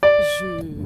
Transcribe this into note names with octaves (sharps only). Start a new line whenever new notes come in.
D5